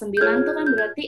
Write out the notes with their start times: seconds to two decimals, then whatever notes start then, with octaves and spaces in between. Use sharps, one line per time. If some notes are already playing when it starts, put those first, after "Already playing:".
0.17 G6
0.21 F4 G#4 C#5 F6 G#6
0.67 G6
0.78 G#6